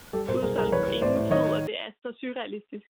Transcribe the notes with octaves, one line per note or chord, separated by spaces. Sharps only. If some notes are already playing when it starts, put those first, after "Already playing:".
G3 G4 A4
B2 A#4 C5
C2 G#4 A#4
C2 G#4 A#4
E3 B4 C#5
G3
A2 C5 D5
A2
D#3 C#5 D#5